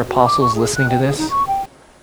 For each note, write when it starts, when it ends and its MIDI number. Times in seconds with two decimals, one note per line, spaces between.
0.08 0.20 66
0.25 0.36 86
0.41 0.52 85
0.55 0.74 68
0.74 0.86 90
0.88 0.99 79
1.03 1.13 68
1.17 1.29 63
1.30 1.45 85
1.47 1.61 79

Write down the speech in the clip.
apostles listening to this,